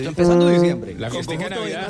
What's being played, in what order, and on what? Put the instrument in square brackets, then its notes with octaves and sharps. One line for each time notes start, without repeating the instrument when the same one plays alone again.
[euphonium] F3